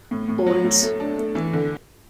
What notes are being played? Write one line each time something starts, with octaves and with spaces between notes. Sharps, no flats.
A2
A2
F#3
A2
A3
D4
A3
E3
D3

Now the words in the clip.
Und